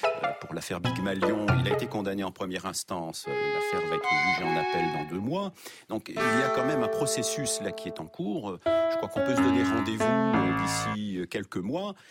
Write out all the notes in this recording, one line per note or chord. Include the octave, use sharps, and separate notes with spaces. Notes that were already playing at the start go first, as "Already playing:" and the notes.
G#4 A4 B4 E5 E6 D#7
D5 F5
B2 C4 G#5 B5 G#6
F4 A4 B4 D5 D#5
F#2 C3 A5 D6 F6 D#7
G#4 A4 D#5
G#4
F#5 C6
F#4 G#5
A3 G4
E4
C#4
F#2
A3
A1